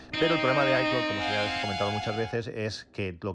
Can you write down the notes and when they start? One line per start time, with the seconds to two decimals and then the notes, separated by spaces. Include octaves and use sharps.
0.14 C4 D#4
1.19 F5 F#5 G#5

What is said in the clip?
pero el problema de iCloud, como ya os he comentado muchas veces, es que lo